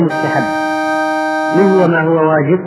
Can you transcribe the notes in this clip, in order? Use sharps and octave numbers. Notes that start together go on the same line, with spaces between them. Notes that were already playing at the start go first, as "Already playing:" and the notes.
D#4 G5